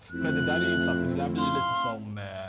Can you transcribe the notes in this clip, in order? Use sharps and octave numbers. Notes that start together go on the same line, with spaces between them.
F2 A3 C4 E4 F#6
F5 C6